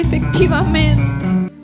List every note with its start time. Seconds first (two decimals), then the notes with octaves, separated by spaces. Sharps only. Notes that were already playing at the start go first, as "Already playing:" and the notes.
0.03 B1
0.22 D3
0.40 B1
0.61 C#2
0.78 A#1
0.97 C#3
1.23 F#3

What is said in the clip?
efectivamente